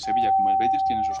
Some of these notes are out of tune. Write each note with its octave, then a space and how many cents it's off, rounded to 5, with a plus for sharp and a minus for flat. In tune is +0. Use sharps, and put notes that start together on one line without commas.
G5 -25